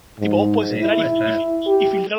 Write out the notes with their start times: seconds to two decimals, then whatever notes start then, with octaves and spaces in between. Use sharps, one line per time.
0.19 G#2
0.82 E4
1.67 G4